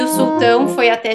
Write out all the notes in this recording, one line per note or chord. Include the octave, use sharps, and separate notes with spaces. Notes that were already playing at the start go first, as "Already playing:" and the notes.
Already playing: D#4
F3 G#3
A2 F4
F3 G#3